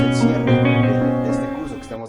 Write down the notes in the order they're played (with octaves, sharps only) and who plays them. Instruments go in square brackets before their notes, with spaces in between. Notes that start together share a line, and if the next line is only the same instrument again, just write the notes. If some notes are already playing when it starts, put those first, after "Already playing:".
Already playing: [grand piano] B2 [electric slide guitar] C#4
[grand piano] A#3
[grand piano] B2 [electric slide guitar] C4
[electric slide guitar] C#4
[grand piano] B2
[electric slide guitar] C4
[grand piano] C#4
C#4